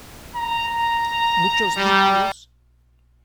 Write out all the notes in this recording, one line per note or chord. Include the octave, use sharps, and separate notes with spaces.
A#5
G3